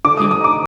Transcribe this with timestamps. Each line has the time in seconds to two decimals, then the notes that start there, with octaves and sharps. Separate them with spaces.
0.05 D3 D6
0.17 D#6
0.22 D3
0.31 D#6
0.40 D#4 D6